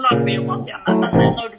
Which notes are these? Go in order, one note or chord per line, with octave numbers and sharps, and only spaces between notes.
A#2 C#3
F#3 A3 E4
A1 C3 D#3 A#5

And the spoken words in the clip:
lager vi jo mat hjemme. Men eh, når